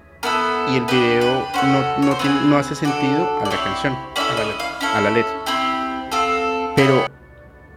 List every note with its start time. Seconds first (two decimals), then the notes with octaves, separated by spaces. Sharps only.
0.23 B3 E4 A4 A#4
0.88 D4 G4 B4
1.21 B4
1.54 C#4 F#4 A4 C5
2.02 C#5
2.11 C5
2.19 C4 F4 B4
2.24 G#4
2.85 D4 F#4 A4
3.45 D5
3.50 C4 E4 G4 C#5
4.16 C#4 E4 A4 D5
4.37 D#5
4.60 F5
4.81 C#4 E4 A4
5.46 C4 E4 G4
6.12 C4 F4 A4
6.77 B3 E4 G4 C#5